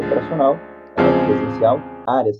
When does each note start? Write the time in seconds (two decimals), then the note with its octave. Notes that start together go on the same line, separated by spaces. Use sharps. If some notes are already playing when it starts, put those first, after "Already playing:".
Already playing: D2 D3 F3 G#3 C#4
0.97 E2 C#3 F3 G#3 C4